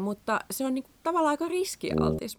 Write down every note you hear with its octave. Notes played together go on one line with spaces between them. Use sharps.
D#2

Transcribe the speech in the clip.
mutta se on niinku tavallaan aika riskialtis